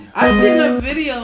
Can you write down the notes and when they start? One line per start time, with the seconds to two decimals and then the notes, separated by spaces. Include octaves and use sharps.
0.21 B3 D#5
0.30 G#3
0.39 B3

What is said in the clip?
I've seen a video.